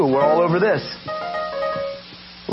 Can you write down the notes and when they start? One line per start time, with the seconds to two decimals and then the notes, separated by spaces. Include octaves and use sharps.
0.13 C#5
0.20 F2 F3 A#3 D#5
1.08 D#5
1.21 F5
1.34 D#5
1.52 C#5
1.62 D#5
1.72 C#5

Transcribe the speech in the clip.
were all over this. A